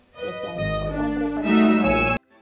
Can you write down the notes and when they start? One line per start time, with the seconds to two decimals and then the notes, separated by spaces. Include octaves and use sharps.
0.17 B4 D#5
0.55 G#1 D#5
0.90 D4
1.44 G3 A3 D#4 F#4 E5 E6
1.82 A#1 A#2 C#5 G#5 E6